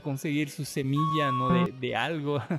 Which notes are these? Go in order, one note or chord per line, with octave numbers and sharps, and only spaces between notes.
C#6
F3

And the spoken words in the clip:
conseguir su semilla, ¿no? De, de algo,